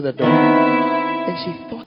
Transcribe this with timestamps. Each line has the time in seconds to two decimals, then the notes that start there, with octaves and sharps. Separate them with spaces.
0.22 D#3 B3 C4 E4 E5